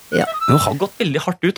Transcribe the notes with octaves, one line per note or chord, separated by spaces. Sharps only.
F#6
F#5
E5
D#6
E6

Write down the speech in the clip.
Men hun har gått veldig hardt ut.